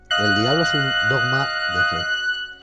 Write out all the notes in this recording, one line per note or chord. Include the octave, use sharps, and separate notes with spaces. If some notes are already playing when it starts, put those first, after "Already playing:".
D#5 F5 F#6